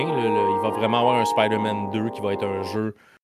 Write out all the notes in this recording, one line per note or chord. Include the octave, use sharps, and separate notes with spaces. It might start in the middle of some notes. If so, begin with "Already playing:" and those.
Already playing: A#2 G#3 D#4 G4 G5
A#4 A#5
C5 C6
D3 F3 G#3 A#5
G#5
A#4 A#5
C3 G3 C4 D#4
F3 G#3 C4 C5 C6
C5 C6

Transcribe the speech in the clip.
il va vraiment avoir un Spider-Man 2 qui va être un jeu